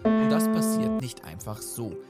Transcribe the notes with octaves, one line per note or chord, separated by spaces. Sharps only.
A3